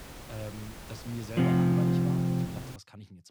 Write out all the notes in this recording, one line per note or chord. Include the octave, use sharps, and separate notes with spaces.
C3 F3